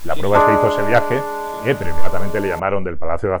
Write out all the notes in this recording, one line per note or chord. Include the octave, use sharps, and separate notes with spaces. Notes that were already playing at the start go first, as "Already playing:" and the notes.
G#3 D4